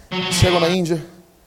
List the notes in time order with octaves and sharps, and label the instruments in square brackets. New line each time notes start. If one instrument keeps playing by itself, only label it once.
[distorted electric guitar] F#3
F#3
F3
D#3